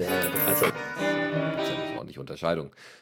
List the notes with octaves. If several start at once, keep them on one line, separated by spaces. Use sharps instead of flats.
B3 C#4 G#4
D3 A#3
B3 A#4
E3 G3 D4
D#3 E3 C#4
D#4 E4 G4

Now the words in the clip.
Ja, ja das also, das, äh, gibt es ja nicht ordentlich Unterscheidung.